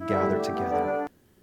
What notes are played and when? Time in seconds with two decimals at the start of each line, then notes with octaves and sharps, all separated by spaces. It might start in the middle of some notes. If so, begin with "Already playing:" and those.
Already playing: E4
0.09 D3 G3 E5
0.24 A3
0.39 G4
0.55 B3
0.70 D3 G3 D5
0.85 D4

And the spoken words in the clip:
gather together.